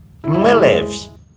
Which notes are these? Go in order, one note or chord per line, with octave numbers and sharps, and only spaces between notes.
E4
E4
G#3
G#3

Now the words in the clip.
não é leve,